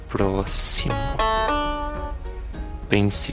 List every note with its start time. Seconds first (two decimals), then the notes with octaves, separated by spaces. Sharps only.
0.90 C#4
1.19 A3
1.48 D4